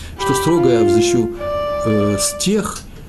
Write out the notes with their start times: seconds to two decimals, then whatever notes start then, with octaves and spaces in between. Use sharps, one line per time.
0.18 G4 B5
0.54 F4
1.38 D5